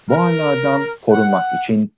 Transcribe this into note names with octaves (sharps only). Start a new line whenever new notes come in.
A#4
F#5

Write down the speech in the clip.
buharlardan korunmak için